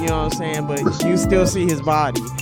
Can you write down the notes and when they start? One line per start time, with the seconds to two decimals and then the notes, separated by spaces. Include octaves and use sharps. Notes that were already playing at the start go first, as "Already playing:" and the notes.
Already playing: G#5
0.22 B2 G#3 B3
1.02 D3 G#3 C#4 E4 E5
1.32 C#5